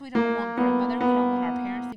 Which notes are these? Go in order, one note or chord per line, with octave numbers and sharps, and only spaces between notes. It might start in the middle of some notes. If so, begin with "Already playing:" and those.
A#3
B3
B3